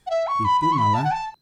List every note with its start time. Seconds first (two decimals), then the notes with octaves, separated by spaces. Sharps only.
0.07 F#5
0.10 E5
0.27 C#6
0.45 B5
0.61 B5
0.72 C#6
0.78 B5
0.94 A5
1.04 F#5
1.11 A5